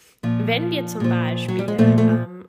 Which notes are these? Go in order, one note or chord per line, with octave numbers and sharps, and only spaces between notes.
A#2 F3
A#2 F3
F#3
G3
G#3
A#2 F3 A3
A3